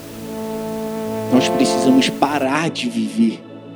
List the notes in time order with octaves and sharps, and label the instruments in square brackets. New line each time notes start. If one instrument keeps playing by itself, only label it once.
[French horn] A3
[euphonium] F3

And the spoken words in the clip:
Nós precisamos parar de viver